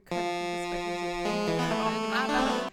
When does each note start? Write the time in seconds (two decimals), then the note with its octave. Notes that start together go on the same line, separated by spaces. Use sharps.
0.11 F3
1.25 G#3
1.47 E3
1.59 B3
1.71 A3
2.29 D4
2.39 C4
2.50 B3